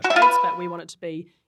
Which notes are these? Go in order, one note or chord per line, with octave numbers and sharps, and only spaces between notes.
F#4
E5
F4
B4